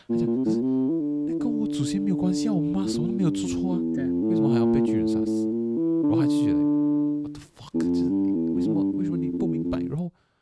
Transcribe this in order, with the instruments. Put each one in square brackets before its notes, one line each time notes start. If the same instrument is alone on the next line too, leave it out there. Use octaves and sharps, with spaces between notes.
[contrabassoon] A#2
A#2
C3
A2
A#2
C3
E3
D3
E3
D3
G2
A2
A#2
G2
F2
E2
F2
A2
A#2
A2
A2
A#2
E3
D3
E3
D3
E2
F2
G2
E2
F2
A2
G2
G2
F2
F2
E2
F2